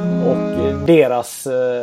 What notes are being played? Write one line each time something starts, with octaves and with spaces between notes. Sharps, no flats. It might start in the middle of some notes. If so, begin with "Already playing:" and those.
Already playing: F3 G#3
C4
D#4
F2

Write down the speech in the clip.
och deras